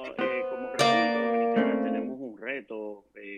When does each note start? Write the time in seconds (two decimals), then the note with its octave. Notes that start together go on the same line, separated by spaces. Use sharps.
0.19 B3 C5
0.79 A#3 D5
1.56 A3 C4 C#4